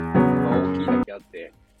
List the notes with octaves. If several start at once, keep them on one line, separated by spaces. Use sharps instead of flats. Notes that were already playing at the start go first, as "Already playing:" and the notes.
Already playing: E2
C#3 F#3 B3
F#2
B3